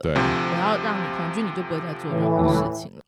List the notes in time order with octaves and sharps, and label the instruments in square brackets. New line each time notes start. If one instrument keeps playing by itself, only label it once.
[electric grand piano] D2 C3 F3
[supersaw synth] A2 E3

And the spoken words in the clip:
对，我要让你恐惧，你就不会再做任何事情了。